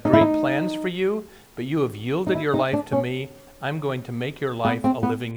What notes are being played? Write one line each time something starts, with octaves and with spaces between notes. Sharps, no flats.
D#4
E4
D#4
D#4
E4
D#4
D4
C#4
B3
C4
B3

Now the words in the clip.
great plans for you, but you have yielded your life to me. I'm going to make your life a living